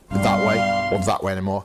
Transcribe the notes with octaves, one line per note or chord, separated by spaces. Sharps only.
B1 G2 G3 F5 C6